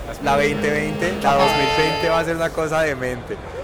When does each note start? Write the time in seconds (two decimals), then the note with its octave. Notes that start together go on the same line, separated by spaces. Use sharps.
0.23 G#3 A#3
1.39 A4 D#5 F5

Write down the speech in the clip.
La 2020, la 2020 va a ser una cosa demente.